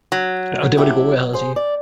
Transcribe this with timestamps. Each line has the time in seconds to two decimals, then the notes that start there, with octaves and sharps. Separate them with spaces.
0.12 F#3
0.77 A3 E4 G4
1.34 G#4 C5
1.56 D5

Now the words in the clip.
Ja. Og det var det gode, jeg havde at sige.